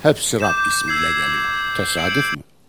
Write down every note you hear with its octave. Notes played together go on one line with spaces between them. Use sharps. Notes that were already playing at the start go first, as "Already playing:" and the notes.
D6 G6 E7
E6 G#6 C7
G6 C#7 D7 F#7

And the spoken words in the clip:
hepsi Rab ismiyle geliyor. Tesadüf mü?